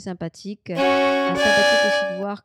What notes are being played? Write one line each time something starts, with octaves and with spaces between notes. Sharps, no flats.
C#4 F#4
D5 G#5